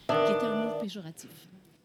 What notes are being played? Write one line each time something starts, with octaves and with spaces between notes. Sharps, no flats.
D#3 B3 D4 E5